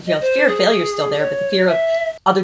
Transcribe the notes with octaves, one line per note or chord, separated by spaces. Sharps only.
D#5
C5
G#4
C#5
E5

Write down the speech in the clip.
you know, fear of failure is still there, but the fear of other